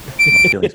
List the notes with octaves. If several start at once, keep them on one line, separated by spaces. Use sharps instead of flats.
D7